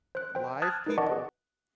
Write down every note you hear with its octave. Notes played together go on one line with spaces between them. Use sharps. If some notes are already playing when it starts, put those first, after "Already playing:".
C5 F#6
C5 G5
A5 D#6 F6 F#6 G#6 A6
D#4 A#4 B4
D5 D#5 F#5 A5 C#6 D6
G#4